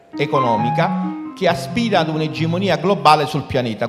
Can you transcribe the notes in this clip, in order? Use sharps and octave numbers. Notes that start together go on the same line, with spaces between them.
D#4
C4 C6
A#5
D#3 G#5
F#3
D#4
C4
C3
F3
D#4
C4
A#2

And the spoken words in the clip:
economica che aspira ad un'egemonia globale sul pianeta.